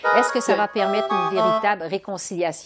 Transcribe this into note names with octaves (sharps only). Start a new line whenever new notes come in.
G#4 A#4 B4 D#5
C#5
G4 E5
G4 G#5 C#6 D#6
A3 E5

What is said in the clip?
Est-ce que ça va permettre une véritable réconciliation